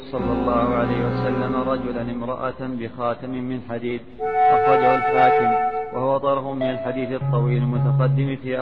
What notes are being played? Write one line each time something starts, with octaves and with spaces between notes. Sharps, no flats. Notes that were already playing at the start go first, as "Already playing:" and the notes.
B1 G3 G#3 B3 C4
A4 F#5
E5
C#3
C#3